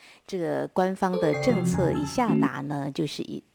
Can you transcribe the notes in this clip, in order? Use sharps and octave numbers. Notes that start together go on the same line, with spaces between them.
A4 C5 D6
C#3 D5 G5 C#6 D#6 C7
C3 F3 F#4
E2 C#3 G#5 A#5
A5 E6
D#3 A3 C#4 F#4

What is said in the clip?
这个官方的政策一下达呢，就是以。